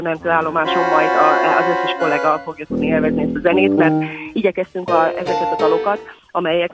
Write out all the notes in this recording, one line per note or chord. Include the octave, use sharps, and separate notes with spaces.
F2
C#4 F4 F#4 C5 B5
C#4 B4 F5 F#6
E1
G2
D#3
F4 A#4 C5 D#5
D2 D4 A#4 F5 G#5 A5
A#3 B3 D#4 G4 A4